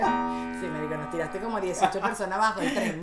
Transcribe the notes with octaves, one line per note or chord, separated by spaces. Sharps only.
E2 A#5